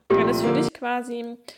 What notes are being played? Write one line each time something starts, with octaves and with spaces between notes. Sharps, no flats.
C2 A#2 F3 A3 C4 G4
D3 F3 A#3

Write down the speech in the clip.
dann ist für dich quasi